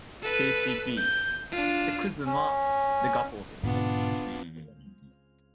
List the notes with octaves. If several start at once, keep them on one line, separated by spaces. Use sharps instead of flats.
A4 B4
G6
D4 F4
C#4
G#2 B2 D3 B3 D4 F4